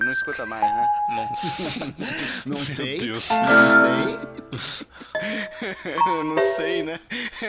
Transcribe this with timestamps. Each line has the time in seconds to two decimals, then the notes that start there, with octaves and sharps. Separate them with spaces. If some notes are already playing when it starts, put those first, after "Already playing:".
0.01 G6
0.62 G#5
3.30 A3 F5 A5
3.47 C3 A3 E4 D5 F6
5.15 D#5
5.98 A#5 C#6
6.37 G4 B4 C#5 E5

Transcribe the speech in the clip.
Não escuta mais, né? Não, não sei. Não sei. não sei, né?